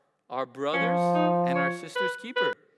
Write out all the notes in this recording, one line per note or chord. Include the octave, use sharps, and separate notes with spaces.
F3 C#4
D#4
C#5
B4
B4